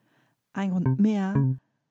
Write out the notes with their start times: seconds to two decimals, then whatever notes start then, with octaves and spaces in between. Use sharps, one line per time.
0.86 C3
1.35 C#3
1.43 C3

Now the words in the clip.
Ein Grund mehr,